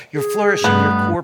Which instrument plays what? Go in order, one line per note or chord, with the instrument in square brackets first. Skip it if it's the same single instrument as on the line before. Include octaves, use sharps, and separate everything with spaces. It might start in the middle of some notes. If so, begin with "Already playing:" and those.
[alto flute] G#4
[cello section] G2 [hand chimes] A3 F#6 [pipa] B3